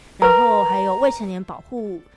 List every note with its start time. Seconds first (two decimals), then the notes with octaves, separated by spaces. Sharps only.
0.22 A#4 B4 A#5